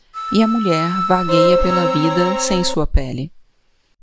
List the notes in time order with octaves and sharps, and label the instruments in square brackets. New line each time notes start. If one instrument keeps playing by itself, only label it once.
[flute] E6
[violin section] D#4 C5
C4 C#5 A#5